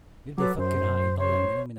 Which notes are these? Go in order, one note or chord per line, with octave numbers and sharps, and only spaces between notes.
F#3 A4 B4 D6
F#2 C5
C5 C#5